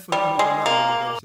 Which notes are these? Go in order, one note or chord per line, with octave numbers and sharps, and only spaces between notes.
G3
G#3
A#3